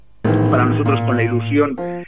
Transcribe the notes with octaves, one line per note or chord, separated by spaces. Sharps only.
A#1 A2 D#3 E3
A#2
F3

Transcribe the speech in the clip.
para nosotros con la ilusión